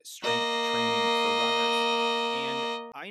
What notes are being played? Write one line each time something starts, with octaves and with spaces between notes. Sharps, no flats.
A#3 D#5